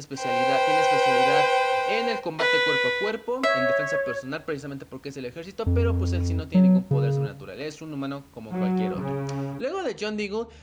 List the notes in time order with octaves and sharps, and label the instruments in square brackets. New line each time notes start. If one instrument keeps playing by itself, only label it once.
[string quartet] B4 C5 G5
[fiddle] B4
[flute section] C#5 [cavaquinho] E5
[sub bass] F2
F#3
C#3
[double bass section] F#3
C#3